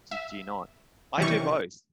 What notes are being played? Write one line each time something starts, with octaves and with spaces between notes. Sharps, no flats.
E5
C3 D#3 E3 G3 C#4 C#6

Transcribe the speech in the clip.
Do, do you not? I do both.